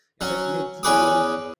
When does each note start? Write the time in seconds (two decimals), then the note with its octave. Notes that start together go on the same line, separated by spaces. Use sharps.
0.21 F#3 C#4
0.83 E2 C#4 G#4 B4 D6 D#6